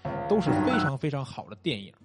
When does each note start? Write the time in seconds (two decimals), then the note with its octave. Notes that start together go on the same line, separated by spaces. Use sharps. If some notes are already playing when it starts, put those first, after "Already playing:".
0.05 C#2
0.46 G2 D#3 F#3 D4
0.70 E6 F#6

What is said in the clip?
都是非常非常好的电影。